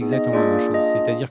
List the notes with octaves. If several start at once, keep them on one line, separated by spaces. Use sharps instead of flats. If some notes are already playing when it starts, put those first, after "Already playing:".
Already playing: B3 D#4 G#4
D#5
A#3 D4 F4 G#4 D5
D#5